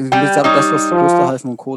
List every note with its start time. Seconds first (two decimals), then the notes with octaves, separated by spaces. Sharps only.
0.12 G3 G5
0.44 G3 D#4 C#5
0.91 F3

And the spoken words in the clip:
Im Prinzip das, was Klosterhalfen und Co.